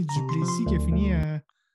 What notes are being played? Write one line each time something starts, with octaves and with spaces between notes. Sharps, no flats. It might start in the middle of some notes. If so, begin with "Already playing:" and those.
A#5
C3
C6
F3
C6
D2
D2